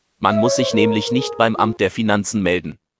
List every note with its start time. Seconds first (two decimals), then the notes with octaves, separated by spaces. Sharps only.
0.30 E5
0.44 C#5
0.58 C5
0.71 A#4
1.06 A#4
1.15 G#4
1.56 F4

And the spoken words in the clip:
Man muss sich nämlich nicht beim Amt der Finanzen melden.